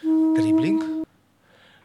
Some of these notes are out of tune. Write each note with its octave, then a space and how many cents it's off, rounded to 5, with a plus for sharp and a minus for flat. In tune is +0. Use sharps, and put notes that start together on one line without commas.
D#4 +40